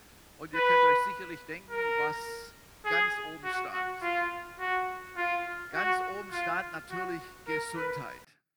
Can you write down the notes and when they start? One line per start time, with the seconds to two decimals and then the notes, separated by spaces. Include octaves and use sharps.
0.55 B4
1.71 A#4
2.86 G#4
3.44 F#4
3.73 F#4
4.02 F4
4.60 F#4
5.17 F4
5.74 F#4
6.32 F4
6.91 F#4
7.48 A#4
7.76 B4